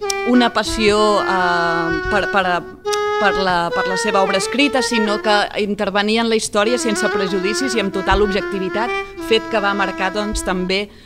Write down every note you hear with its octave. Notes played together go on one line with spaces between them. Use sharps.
G#4
G4
F#4
E4
F4
F4
E4
F4
F#4
G#4
B4
A#4
A4
G4
A4
A4
A#4
A#4
F4
F#4
F4
E4
F#4
G#4
E4
F4
F#4
E4
E4
F4
F#4
F4
E4
F4
G4
F4
E4